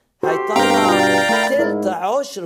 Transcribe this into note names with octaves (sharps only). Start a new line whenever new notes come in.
F#4 G4 A4 C5 C6
G2 B2 C4 A#4 F5 G5 A#5
F4 D5
A3 A#4 B5
G#2 E4 A#4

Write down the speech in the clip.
هيطلع تلت عشر